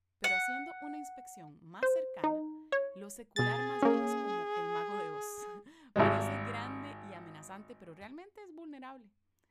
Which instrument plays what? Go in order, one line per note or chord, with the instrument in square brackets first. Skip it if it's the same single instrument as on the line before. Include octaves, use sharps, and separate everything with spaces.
[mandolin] F#5
[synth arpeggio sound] C5
D#4
C#5
[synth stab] B2 A6 [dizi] G#4
[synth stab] A#3 C#4
[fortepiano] G#1 G#2 G3 G#3